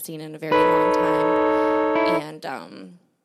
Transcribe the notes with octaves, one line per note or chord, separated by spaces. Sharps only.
D#4 A4 B4 C#5
E4